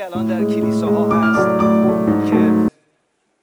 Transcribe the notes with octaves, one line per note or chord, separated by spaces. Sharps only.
A2
G#3
A2
G#3
A2 D6
F6
F#3 A3 D5 D6
A2 D5 D6
F#3 A3
G#2
F#3 A3